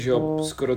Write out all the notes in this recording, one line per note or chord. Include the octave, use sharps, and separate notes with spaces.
D#3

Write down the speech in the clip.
že jo, skoro